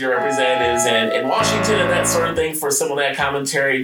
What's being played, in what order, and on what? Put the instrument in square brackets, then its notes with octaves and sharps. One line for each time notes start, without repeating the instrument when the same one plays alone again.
[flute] E5 [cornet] G#5
[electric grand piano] A1 [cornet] C#5